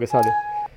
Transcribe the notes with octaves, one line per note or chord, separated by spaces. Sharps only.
G#5